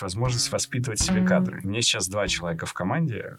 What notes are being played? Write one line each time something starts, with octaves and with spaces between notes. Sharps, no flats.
E3
C#3
E3
F#3
E3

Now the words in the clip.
возможность воспитывать себе кадры. У меня сейчас два человека в команде,